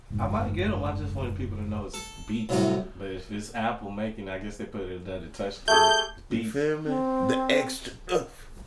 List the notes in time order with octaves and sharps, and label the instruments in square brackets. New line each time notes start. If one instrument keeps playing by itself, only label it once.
[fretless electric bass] F#1 G#2
[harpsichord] A4
C2 F#2 A2
[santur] A3 G4 G#4 [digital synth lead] G6
[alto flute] C4